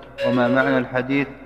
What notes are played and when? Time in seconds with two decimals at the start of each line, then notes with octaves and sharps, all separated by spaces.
0.18 C#5
0.32 F#4
0.44 C#5
0.60 A#4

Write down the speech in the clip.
وما معنى الحديث